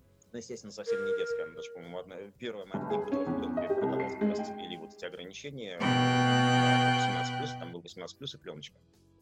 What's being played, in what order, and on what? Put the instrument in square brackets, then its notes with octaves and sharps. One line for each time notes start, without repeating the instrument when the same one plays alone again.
[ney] A#4
[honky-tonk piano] G1
G#4
C#4
E2
D#5
G4
C2
C7
G#3
G5
[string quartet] B2 G5 F#6